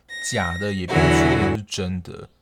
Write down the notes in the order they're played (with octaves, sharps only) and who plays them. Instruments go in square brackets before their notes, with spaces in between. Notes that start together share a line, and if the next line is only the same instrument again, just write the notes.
[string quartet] A#6
E2 D3 E3 F#3 F#4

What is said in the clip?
假的也被说成是真的。